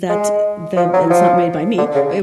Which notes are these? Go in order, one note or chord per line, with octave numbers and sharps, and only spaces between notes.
G#3
F3
F#3
F3
D3
C#3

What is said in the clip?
that the and it's not made by me, it